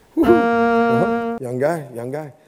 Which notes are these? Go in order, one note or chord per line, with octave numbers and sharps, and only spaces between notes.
A#3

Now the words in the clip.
Woohoo. Uh-huh. Young guy, young guy.